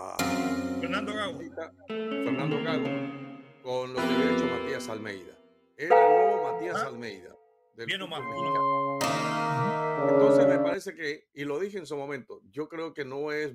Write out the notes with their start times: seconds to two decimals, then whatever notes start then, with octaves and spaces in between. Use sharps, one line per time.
0.19 F#2 C4 F5
1.90 A3
2.11 C#4
2.26 C3
2.39 D#3
2.51 A#3
2.68 C3
2.85 C#3
3.97 F2 A#3 B3 F4 G4 A#4 B4 E5
5.90 A4 B4 F5 G5 G#5 A#5
8.20 C#3 C6
9.01 D#3 A#3 D#4 E5 D6
9.98 C#3 D4